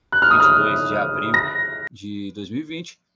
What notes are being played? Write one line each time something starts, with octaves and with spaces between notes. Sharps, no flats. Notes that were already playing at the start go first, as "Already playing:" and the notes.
F#6
F6
D#6
F6
A#6